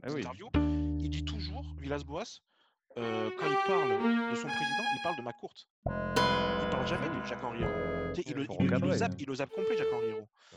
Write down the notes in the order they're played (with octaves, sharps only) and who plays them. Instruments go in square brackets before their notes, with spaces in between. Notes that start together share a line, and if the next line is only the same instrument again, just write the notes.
[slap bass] D#2 D4
[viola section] F#4
G4
A#3
G#5
[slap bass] F1 [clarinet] G#3
[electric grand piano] C2 [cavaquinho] B4 C6
[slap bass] F1 B1 E3 [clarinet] G#4
[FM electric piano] G#2 C#3 F#3 C4
[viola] A4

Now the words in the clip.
ah interviews, il dit toujours, Villas-Boas, euh, quand il parle de son président, il parle de ma courte. Il parle jamais ah de Jacques-Henri Hérault. Il, il, le zappe, il, le zappe, complet, Jacques-Henri Hérault.